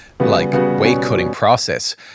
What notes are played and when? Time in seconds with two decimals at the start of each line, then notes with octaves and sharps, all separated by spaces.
0.20 C#3 G3 B3 F#4
0.53 C#3 G3 B3 F#4
0.84 B2 G3 C#4
1.17 B2